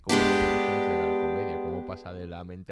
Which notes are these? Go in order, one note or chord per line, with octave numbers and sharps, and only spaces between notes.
G#3 B3 D4 G4